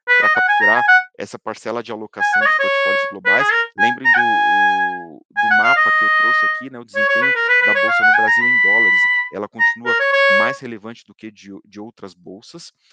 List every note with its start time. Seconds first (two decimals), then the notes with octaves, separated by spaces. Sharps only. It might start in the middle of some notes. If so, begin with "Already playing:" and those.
0.09 B4
0.22 D#5
0.35 F#5
0.48 G#5
0.61 A#5
0.75 G#5
0.88 F#5
2.20 G#5
2.33 F#5
2.41 C#5
2.46 D#5
2.59 C#5
3.26 B4
3.39 G#4
3.52 A#4
3.79 G#5
4.05 A#5
4.14 F#5
4.18 G#5
5.37 G#5
5.50 F#5
5.63 F5
5.76 D#5
6.95 C#5
7.09 C#5
7.22 B4
7.35 A#4
7.49 B4
7.62 B4
7.75 C#5
7.88 F5
8.02 F#5
8.14 G#5
8.27 A#5
8.41 B5
9.60 A#5
9.86 A#4
10.00 C#5
10.13 C#5